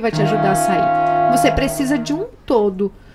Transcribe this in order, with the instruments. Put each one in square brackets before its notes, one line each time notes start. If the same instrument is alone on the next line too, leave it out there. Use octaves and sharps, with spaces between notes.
[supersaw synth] D#3 [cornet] C#4 [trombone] F4 [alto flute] E5